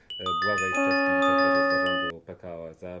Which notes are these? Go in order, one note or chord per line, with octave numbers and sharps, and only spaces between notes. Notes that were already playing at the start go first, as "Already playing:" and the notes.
F#7
D#6
A6
D#7
C#4 D#7
A6
A6
D#6
A6
A6
A6
F#7